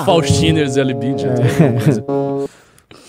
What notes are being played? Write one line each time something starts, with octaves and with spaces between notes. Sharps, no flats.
D3
C#3
C#3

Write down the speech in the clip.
E o eu tenho alguma coisa.